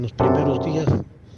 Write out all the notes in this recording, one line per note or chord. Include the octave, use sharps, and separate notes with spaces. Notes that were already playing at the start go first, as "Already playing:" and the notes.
F#2 C3 D4 A4 A5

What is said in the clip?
los primeros días.